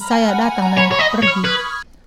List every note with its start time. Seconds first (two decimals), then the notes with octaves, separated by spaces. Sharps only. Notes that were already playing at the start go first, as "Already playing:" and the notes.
Already playing: A#5 B5 F6
0.12 G#5
0.29 F#5
0.45 G#5
0.62 A#5
0.78 C#5 B5
0.92 C#5 C#6
1.00 D#5
1.11 D#6
1.22 C#5
1.27 F6
1.44 B4 G#6
1.60 G#6